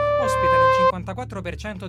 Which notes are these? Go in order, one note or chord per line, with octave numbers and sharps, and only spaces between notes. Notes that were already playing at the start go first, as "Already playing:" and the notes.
Already playing: D5
C5